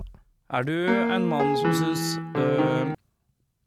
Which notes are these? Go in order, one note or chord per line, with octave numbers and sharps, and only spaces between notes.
A#3
G#4
E3
D3
D#3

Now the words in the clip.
Da. Er du en mann som syns øh,